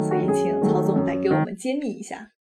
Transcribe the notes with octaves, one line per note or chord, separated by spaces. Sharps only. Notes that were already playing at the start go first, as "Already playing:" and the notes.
Already playing: D#3 F#3 A3
F#4
F#2 G#4
D#3 F#3 A3
F#2
D#3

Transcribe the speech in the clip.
所以请曹总来给我们揭秘一下。